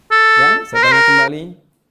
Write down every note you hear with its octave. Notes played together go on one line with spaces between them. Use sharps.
A4
A#4
C5
A#4